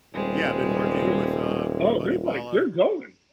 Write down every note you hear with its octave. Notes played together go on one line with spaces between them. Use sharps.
D#1 G3 G#3 C4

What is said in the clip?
yeah, I've been Wow. working with uh, my Oh, buddy there's like, Bala they're going.